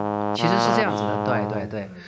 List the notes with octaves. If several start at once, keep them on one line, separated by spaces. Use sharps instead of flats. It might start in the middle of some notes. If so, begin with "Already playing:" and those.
Already playing: G#2
A#2
G#2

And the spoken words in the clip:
其实是这样子的，对对对。